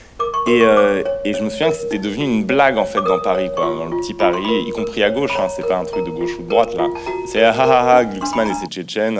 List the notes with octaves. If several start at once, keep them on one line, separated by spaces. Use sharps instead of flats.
A#4 D6
C#6
A#4 C6
C#6
C#5 D6
C#5
C#5
A#4
D#4
F#4
C#5
C#5
D6
A#4 D#6
C#5
C#6
F4 C6
F4
F4 B5
C6
A#4 B5
A#4
C#5
B5
C#5 A#5
A#4
A#4 A#5
F4
A#4
F4
A5
F#4 A#5
A#4
A#4
D4
D4 C6
B5
D4 A#5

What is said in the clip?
Euh, et, je me souviens que c'était devenu une blague en fait dans Paris, quoi, dans le petit Paris, y compris à gauche. Hein, c'est pas un truc de gauche ou de droite là. C'est ah ah ah Glucksmann et ses Tchétchènes.